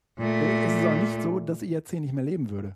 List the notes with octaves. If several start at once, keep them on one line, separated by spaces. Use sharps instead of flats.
A#2 A3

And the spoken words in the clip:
äh, ist es auch nicht so, dass IRC nicht mehr leben würde.